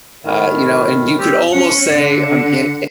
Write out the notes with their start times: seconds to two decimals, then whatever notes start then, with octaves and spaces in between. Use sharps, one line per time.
0.24 A2 D#3
1.18 G3 C4 G4
1.52 C#4 F#5
1.92 D3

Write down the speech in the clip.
Uh, you know, and you could almost say I'm an-